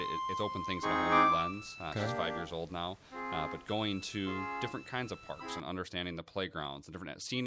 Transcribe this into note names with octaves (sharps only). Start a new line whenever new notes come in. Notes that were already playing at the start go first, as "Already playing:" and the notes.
Already playing: C6
C6
G#3 C4 D#4 G#4 C#6
D6
E6
A#3 D4 G4
C4 F4 G#4
E6
C#4 F4 G#4
C4 E4 G#4 B5